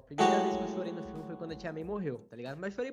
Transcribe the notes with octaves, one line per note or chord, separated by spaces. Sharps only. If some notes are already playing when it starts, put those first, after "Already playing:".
A2 F#3 G#3 F#4 G4